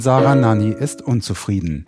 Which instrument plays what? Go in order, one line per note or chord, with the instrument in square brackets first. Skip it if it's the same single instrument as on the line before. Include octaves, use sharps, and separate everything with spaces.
[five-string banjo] C#4 E4 A#4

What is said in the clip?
Sarah Nanni ist unzufrieden.